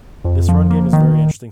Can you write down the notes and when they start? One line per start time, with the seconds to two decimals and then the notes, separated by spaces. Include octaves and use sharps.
0.25 F2
0.49 F3
0.70 A#3
0.93 D#3